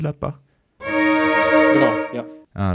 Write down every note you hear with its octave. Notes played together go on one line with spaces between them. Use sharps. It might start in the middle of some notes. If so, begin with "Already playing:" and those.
D#4 A#4 C#5